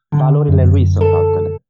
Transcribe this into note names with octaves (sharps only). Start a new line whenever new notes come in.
D3
F#2
A4